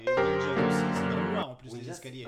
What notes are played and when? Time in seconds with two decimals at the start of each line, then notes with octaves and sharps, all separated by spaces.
0.07 C5
0.17 F#2 G4 A#4
0.56 D3 F#3 A#3
0.96 F#2